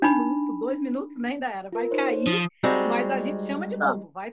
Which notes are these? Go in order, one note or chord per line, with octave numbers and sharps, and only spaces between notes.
D4 D#4 B5
F4 A#4
D#4 C5 C#5
F3 D#6
G3 G#3 C4 D#4 F#4